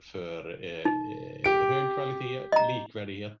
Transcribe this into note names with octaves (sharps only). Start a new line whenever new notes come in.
D#4
G4 D7
D#5 A#5